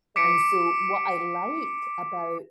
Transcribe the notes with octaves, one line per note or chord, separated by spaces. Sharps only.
D6 B6 C#7 D7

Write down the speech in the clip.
Right. And so, what I like about